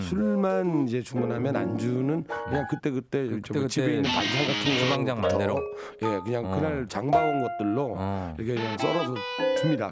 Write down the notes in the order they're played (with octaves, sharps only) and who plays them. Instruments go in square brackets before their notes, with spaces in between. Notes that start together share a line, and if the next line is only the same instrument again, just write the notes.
[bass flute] C5
A#4
E4
[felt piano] A3 F4 G#4 A4 C5
A#2 D3
D#3 F3 A#3 C#4 D4 F4
A#4 D5 G#5 A#5 C#6 F#6
G5 G#5 G#6
[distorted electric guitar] B2 A5
D#4 F4
G#2 G#3
C#3 D#4
[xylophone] A#4 C5 C#5 D#5 F5
G#4
A5 D#6
[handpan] F5
[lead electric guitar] G#3 A4
[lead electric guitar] E4 [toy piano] G5 A5
[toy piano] G#5 D#6
[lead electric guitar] B4
[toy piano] C#4 D#4 C5
C#5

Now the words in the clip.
술만 이제 주문하면 안주는 그냥 그때그때 저 그때 그때 집에 있는 반찬 같은 거. 주방장 맘대로? 예, 그냥 어. 그날 장봐온 것들로 어. 이렇게 그냥 썰어서 줍니다.